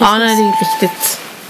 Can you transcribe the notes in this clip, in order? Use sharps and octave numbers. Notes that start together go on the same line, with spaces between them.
A5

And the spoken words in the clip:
Ja, nej, det är riktigt.